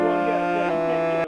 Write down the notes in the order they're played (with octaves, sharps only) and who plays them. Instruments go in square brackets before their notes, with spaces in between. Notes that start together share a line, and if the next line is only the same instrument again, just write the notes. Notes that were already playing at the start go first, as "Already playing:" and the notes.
Already playing: [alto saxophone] F3 [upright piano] D4 F4
[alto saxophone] E3